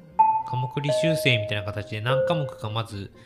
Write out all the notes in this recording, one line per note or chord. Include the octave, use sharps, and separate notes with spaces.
A5
D#5
C5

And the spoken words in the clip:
科目履修生みたいな形で何科目かまず